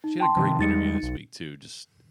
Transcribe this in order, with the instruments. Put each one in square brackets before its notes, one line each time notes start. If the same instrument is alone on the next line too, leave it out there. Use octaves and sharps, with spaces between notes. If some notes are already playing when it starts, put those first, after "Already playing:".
[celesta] D#4
G5 A5 C6
[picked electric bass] C3 D#3 F3
[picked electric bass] E2 G3 G#3 [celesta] D#4 A6 C#7
[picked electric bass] B1